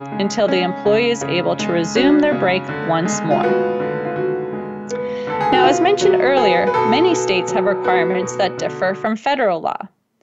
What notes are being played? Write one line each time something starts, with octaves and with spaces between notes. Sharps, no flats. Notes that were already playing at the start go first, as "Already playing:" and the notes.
Already playing: C#3 G#4
G#3
C#4
C#3
C#3
G#3
C#4 F#4
C#3
D3
G#3
F4
B3 F#4
D3
F4
D3 F#4
G#3
B3
D3 A4
G#4
F#4
B2 F4
F#3 F#4
B3 G#4
B4
B2 A4
B2
F#3
B3 F#4
B2
D3